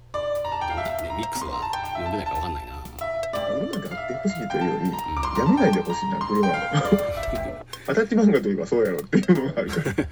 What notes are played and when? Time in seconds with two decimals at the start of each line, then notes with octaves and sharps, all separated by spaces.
0.14 D5
0.45 A#5
0.52 A5
0.61 G5
0.70 F5
0.78 E5
1.10 A#5
1.42 C6
1.53 A#5
1.62 A5
1.73 G5
1.83 G5
1.95 E5
2.06 A5
2.26 A5
3.01 E5
3.33 D5
3.91 F5
3.97 E5
4.29 F5
4.50 G5
4.61 A5
4.93 A#5
5.17 D6
5.25 C6
5.36 A#5
5.46 A5
5.57 G5
5.90 A#5
6.21 C6
6.43 G5
6.54 F5
6.84 D5
7.17 E5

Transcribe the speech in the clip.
どうだろうね。ミックスは読んでないか分かんないなブルマであってほしいというより、うん。やめないでほしいなブルマを。アタッチ漫画といえばそうやろっていうのがあるから。